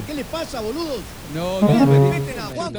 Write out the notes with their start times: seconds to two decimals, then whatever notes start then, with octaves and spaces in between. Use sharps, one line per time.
1.62 G#3
1.68 D3
1.73 A#3
1.79 C#4
1.85 C#3